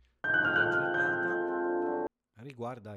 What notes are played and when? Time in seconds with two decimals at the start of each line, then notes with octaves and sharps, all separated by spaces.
0.24 G#3 G6
0.34 F#6
0.42 C4 F4 A4 F6
0.56 G#3 F#6
0.76 C4 F4 A4
0.94 G#3 G6
1.11 C4 F4 A4
1.29 G#3
1.47 C4 F4 A4
1.64 G2
1.82 D3 F#3